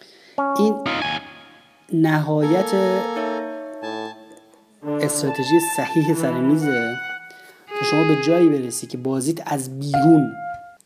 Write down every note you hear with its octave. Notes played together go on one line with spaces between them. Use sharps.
C#4
D#4 F4
D#2 G#5
A#3 A4 G#5 A#5
D#4 C#5 E5
A2 G#5 A5
D3
A5
E3
F#5
G#4
F5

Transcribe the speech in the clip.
این نهایت استراتژی صحیح سر میزه که شما به جایی برسی که بازیت از بیرون